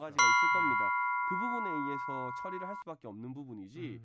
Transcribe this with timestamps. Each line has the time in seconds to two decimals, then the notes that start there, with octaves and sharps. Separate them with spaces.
0.19 B5 C#6 F6 C7